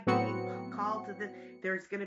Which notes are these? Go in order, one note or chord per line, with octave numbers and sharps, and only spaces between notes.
A2 F#3 B3 C4 F#4 C#7